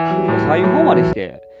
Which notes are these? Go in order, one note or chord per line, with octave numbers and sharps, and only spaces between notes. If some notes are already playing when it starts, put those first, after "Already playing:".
Already playing: E3
F#3
G3
A2
F#3
A2 F#3
E3